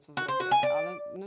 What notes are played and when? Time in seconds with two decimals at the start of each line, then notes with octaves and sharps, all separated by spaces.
0.17 F#4
0.28 C5
0.40 F#4
0.51 G#5
0.63 D5